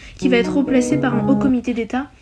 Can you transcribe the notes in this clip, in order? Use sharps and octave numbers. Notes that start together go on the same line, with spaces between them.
F#3
D#4
B3
C#3
G#3